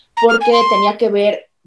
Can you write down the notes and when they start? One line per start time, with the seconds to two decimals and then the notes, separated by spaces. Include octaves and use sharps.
0.17 A#5
0.29 F6
0.41 G#5
0.53 C6